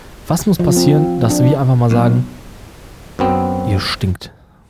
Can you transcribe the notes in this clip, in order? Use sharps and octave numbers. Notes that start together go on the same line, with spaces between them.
F3
C4
D4
B1
F#2 B3 C4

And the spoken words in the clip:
was muss passieren, dass wir einfach mal sagen, ihr stinkt.